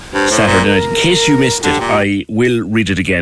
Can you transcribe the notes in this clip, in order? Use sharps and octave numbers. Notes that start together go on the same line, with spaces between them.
G2 C5
A2
A#2
A#4
A#4
D3 G4
A#2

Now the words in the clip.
Saturday night. In case you missed it, I will read it again.